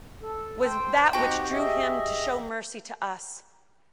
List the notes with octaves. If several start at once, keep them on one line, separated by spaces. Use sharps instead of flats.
A4
C5 G5
C4 D#4 F#4 G4
G#4 D#5 E5